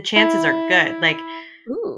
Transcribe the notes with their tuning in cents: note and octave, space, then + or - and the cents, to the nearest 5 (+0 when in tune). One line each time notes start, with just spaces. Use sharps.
E4 -10